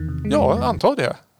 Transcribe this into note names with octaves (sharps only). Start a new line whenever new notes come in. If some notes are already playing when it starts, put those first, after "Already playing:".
Already playing: E2 D#3
C3
G#3
F2
D#3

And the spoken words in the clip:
Ja, anta det.